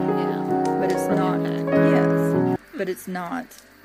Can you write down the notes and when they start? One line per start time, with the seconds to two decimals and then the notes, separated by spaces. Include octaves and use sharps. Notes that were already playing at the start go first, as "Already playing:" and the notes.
Already playing: D#3 F#3 C#4
0.08 G#4
0.29 G#4
0.48 D#3 F#3 C#4 F#4
0.64 A#4
0.80 B4
0.94 C#5
1.10 E3 G#3 C#4 D#5
1.67 C#5
1.72 E3 G#3 C#4 D#5
2.33 B2 F#3 C#4